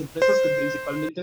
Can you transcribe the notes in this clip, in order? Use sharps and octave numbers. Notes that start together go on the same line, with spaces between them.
C5